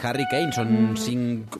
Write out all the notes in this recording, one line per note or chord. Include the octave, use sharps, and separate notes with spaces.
F#5
A3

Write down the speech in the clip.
Harry Kane. Són cinc